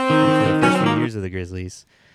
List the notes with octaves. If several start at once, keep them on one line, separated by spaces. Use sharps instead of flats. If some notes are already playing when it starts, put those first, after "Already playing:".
Already playing: C4
D#3
D#3
D#3
F#3 C#4
C4
D#3
A#3